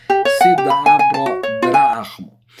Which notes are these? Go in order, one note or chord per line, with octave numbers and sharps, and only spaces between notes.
G4
C#5
F#5
G4
B5
G#5
G#5
A5
F#4
C#5
F4
G#5